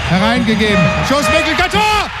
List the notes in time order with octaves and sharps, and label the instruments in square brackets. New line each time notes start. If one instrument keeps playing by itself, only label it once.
[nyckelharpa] C#5
[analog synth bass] F#3
G#3
A3
[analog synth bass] G#3 [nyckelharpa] D#5
[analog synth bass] F#3
D#3
[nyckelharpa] D#5
[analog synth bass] F#3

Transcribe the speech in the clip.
Hereingegeben. Schuss Tor!